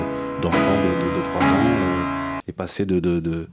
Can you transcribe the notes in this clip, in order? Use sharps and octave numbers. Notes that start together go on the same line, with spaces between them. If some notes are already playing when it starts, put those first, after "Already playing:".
Already playing: E2 C#3 G#3 B3 E4
E2 C#3 G#3 B3 E4
E2 C#3 G#3 C#4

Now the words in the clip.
d'enfants de, de, de, de 3 ans et passer de,